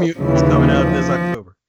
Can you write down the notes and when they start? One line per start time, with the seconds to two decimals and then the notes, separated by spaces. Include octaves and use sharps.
0.19 D#2 C#3 E3 F3